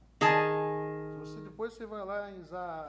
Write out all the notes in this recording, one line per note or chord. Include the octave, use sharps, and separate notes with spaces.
D#3 G#4 G#5 A5